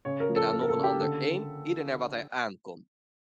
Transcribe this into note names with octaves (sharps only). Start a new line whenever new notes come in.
C#3 C#5
A#4
F3
A4
A#3 A4
A#4
A4
C#3
G4
D3 A4